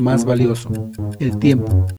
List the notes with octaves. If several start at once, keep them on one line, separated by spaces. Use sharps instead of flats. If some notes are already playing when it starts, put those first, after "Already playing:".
A#2
A#2
A2
G#2
G#2
A2
A2
F#2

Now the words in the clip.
más valioso, el tiempo,